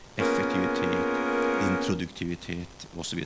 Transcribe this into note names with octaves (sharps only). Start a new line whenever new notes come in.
A#3 B3 C#4 F4 G#4 A#4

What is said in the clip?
effektivitet, din produktivitet osv.